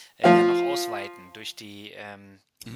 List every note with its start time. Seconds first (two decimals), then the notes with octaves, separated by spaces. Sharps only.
0.24 F3 F5